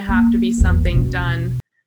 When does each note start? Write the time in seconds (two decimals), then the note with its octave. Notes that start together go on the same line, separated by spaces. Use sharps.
0.09 A#3
0.58 G1 E2
0.92 B2 C#4